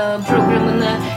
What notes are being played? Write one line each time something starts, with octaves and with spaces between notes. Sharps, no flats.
E2 C3 F#3 G5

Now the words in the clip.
programını